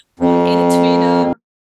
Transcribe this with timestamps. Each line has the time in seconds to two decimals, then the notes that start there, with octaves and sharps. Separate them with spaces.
0.20 F2